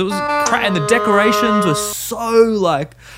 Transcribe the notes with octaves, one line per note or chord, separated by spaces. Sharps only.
D4
D4
A#3
G#3